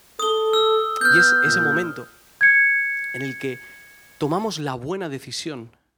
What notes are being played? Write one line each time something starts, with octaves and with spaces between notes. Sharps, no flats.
A4 D#6 G7
E6
B3 F6 G6
A#2
G#6 C#7